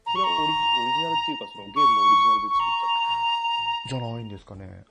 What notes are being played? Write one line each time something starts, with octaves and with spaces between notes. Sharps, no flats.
A#5
C#6
A#5
C#6
C#6
A#5